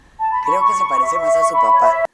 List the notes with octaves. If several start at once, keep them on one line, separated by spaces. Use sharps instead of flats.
A5
B5
C#6
C#6
E5
C#6
B5
C#5
E5